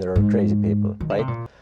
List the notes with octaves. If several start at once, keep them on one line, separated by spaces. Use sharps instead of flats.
G#2
D#3
D3
C3
A#2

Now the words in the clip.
there are crazy people, right?